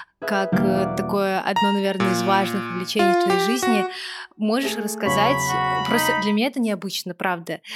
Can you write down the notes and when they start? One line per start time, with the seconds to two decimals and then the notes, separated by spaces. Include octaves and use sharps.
0.22 G#4 B4 E5
0.52 E1 G3 A#3 E4 G4 G5
0.75 F#4 D5
1.56 A#5
2.00 A#2
2.99 F4
3.30 G4
3.63 F#4
4.63 A3 G#4 A4
5.05 E2 C#3 F#3 C#5 B5
5.48 F#4
5.92 D#4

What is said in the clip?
как э, такое одно, наверное, из важных увлечений в твоей жизни. Можешь рассказать? Просто для меня это необычно, правда.